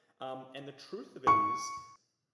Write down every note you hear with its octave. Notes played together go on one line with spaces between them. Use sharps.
C#6